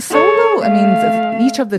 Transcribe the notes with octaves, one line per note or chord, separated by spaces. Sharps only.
A4 C#5
A3 F5